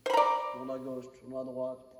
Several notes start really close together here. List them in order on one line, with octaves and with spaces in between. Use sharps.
C5 B5 A#5 D5